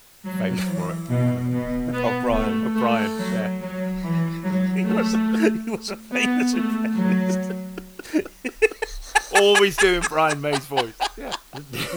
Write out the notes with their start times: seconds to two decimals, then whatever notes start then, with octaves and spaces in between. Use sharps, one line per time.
0.25 F#3
0.67 E3
1.09 B2
1.51 B2
1.93 B3
2.34 A3
2.76 A3
3.18 F#3
3.61 F#3
4.03 E3
4.44 F#3
4.86 A3
6.12 B3
6.53 A3
6.95 F#3